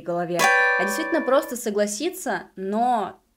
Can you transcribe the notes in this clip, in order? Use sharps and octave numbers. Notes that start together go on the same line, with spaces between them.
B4 C#5 D5 G5